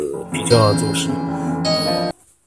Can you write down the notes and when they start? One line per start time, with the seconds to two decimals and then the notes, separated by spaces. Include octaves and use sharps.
0.13 F1
0.32 F2 C#3 E3
0.50 F1 A#4 C5
0.70 F2 C#3 E3
0.89 F1
1.08 F2 C#3 E3
1.28 F1
1.46 F2 C#3 E3
1.65 G#1 C#5 D#5
1.84 F3 A#3 D4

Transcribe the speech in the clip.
比较，就是呃。